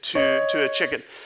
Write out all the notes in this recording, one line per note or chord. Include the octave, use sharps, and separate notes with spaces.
C#5 D#5